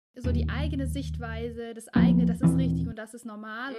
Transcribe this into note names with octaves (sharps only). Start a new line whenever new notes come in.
D1 D#2
D2 F3 A#3 B3
D#1 E3 C4